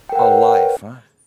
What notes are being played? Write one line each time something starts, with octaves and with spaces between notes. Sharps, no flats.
A#4 B4 C#5 F#5 G5